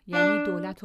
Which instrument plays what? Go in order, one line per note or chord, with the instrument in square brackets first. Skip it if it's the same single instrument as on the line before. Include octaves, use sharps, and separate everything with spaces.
[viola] D4